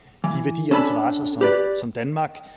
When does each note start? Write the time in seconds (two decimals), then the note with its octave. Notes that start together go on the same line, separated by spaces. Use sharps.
0.24 E3
0.71 C#4 D4 A4 B5
1.41 G4 B4 D5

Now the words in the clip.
de værdier og interesser, som, som Danmark